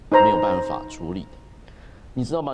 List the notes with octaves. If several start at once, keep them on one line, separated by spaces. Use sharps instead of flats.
D#4 B4 C5 A#5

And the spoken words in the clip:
没有办法处理的，你知道吗？